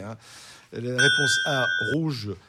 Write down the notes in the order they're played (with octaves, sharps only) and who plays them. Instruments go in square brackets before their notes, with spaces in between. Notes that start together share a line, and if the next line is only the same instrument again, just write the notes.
[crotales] F#6 G6